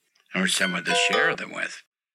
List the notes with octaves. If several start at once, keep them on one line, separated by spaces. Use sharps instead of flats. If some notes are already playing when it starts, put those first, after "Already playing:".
F#6 C7 G7
B4 F5 B5 F#6 G6
A4 B4 C5 G5 D6 D#6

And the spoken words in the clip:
Or someone to share them with.